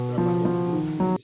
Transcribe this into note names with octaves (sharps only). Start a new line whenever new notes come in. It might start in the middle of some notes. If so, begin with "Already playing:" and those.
Already playing: B2
F3
F3
D#3
F#3